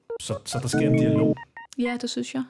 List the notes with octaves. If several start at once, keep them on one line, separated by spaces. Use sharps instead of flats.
A#4
C#5
F5
C3 D#3 A3 D#4 F#5
C#6
C6
A#5
A#5
C6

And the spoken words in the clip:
Så, så der sker en dialog? Ja, det synes jeg.